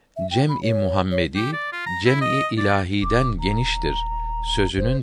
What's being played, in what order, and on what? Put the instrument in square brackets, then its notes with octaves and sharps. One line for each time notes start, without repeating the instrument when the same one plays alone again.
[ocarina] E5
G5
B5
C#5
C#5
[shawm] G4
D5
F4
A#5
E4
D#5
D5
[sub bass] D#1 [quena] D6
[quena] A#5
[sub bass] F1 [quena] C5